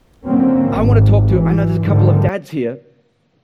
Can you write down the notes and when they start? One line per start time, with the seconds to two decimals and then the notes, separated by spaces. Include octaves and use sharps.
0.25 D3 F3 F#3 A#3 C4 C#4
0.71 G#1
1.26 E3
1.82 G#2 D3 D#3 F3 G3 A3